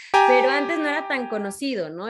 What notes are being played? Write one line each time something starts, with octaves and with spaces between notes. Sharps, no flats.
G4 G5 G#5 A#5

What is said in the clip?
Pero antes no era tan conocido, ¿no?